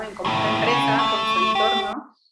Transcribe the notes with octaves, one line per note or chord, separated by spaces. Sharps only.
D#2 A2
C#3
A3
G4